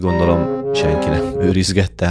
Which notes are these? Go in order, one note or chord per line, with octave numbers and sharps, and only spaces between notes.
G3 A#5
C4
C#3
C#3
G3 G#5
C4
C#3
C#3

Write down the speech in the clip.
gondolom senki nem őrizgette